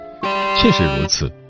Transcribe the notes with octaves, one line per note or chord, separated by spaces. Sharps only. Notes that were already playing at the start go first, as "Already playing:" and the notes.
G4 D5 C6